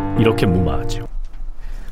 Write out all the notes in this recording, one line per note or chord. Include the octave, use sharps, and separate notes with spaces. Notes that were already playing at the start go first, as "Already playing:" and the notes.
Already playing: G2 D3
A#2
A#2